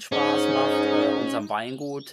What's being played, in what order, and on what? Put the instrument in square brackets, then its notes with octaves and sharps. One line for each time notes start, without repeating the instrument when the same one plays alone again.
[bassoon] G#2 [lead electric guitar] C#4 [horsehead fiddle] D#4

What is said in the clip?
Spaß macht, äh, unserem Weingut